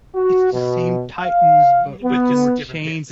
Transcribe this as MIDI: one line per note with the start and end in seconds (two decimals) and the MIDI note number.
0.15 0.49 66
0.52 1.04 47
1.18 1.84 77
2.03 2.56 59